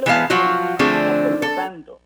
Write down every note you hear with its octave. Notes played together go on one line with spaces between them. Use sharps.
E3 G#3 B3 G#4 F5 A5
F3 F#3 F4 F#4
D3 F3 A3 C4 D4 G#4
A4